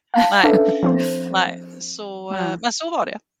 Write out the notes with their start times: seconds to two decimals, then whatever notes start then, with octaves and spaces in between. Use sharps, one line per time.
0.14 F5 A5
0.43 C#4 D4 A4 B4 E5
0.83 F3 C4 C5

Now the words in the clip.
nej, nej. Så, eh, Nej. men så var det.